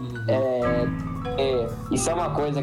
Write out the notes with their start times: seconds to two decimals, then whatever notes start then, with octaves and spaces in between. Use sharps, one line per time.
0.63 D1 F#2 B2 E3 C4 D#4
1.25 B4 F#5
1.96 F4 G4 G5